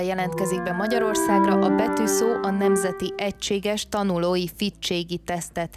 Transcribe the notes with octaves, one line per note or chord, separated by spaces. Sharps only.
E3
F4
A#3
A3
G4
E4
G3
G4
D4
G3
G4
C4
A3
G4